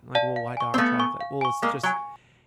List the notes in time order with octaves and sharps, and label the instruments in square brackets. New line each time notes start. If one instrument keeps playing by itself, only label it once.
[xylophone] D5 F5 A5
F5
G#5 C#6
[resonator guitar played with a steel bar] C4
[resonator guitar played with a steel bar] A3 B3 [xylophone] F5
[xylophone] G#5 C#6
F5
G#5 C#6
[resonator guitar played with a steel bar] G#3 A#3 [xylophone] F5
[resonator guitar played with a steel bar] F#3 [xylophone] G#5 C#6